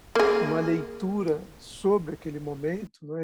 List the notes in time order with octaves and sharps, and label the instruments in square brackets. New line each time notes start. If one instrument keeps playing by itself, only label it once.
[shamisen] A#3 G#4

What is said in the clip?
uma leitura sobre aquele momento, né?